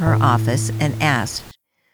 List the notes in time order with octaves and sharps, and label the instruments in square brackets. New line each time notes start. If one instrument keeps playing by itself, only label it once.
[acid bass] A2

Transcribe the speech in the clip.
her office and asked,